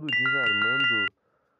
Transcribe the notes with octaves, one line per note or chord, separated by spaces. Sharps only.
B6 F7
F6
B6 F7
F6
B6 F7